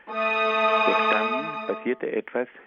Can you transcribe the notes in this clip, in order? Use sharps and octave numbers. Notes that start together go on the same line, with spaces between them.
A3 D#6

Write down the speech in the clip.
Doch dann passierte etwas,